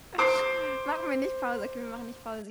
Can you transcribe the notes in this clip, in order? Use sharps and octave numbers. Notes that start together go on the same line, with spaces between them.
C5 D6 C7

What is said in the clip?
Machen wir nicht Pause. Okay, wir machen nicht Pause.